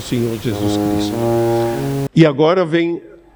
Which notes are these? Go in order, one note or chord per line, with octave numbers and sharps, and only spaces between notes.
G#2
A#2
C#3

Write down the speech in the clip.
Senhor Jesus Cristo. E agora vem